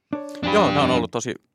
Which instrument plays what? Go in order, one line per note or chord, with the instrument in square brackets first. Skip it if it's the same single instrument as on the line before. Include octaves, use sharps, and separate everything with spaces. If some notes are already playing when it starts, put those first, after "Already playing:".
[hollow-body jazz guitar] D4 C#5
[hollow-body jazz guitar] F2 G#5 B5 [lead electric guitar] D4 G4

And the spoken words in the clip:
Joo, ne on ollut tosi